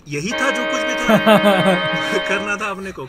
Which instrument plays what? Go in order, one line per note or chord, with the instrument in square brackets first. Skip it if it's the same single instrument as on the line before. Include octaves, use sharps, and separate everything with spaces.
[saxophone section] D#3 G#3 C#4 D#4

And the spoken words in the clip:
यही था जो कुछ भी था। करना था अपने को